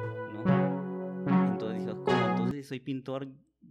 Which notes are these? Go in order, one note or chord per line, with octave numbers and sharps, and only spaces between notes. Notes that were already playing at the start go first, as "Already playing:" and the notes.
Already playing: A2 B4
C#3 F#3
C#3 F#3
B2 F#3 G#4